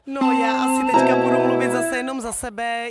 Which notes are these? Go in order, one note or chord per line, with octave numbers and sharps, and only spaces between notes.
C4 A5
B2 C4 E4 A#5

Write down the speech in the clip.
No já asi teďka budu mluvit zase jenom za sebe.